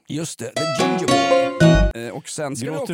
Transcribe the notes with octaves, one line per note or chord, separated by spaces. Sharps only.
E5
E3 F#3
C#4 F4
C5
F#2 E3 D#5 F#6
G1